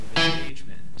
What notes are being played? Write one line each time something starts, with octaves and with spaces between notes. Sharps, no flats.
E3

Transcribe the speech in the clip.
of engagement,